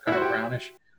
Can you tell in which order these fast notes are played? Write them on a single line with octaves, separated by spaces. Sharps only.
E4 F#4 C5 G4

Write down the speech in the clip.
kind of brownish,